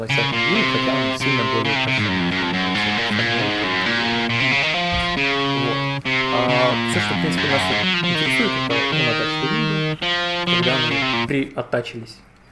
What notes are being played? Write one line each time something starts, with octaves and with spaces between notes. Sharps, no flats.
C#3
A#2
C3
C3
C#3
C3
C3
G#2
F#2
F2
F#2
F2
F#2
G#2
A#2
G#2
A#2
G#2
F#2
A#2
A#2
C3
C#3
D#3
F3
C#3
C3
C#3
A#2
G#2
F2
F#2
G#2
F#2
G#2
F#3
F3
F3
D#3
C3
C#3
D#3
F3
F3
F3
D#3
C#3
C3
A#2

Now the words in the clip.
lifecycle view, хотя он сильно более упрощенный, чем lifecycle фрагменты или activity. Вот. А, все, что, в принципе, нас интересует, это unattached to window, когда мы приоттачились.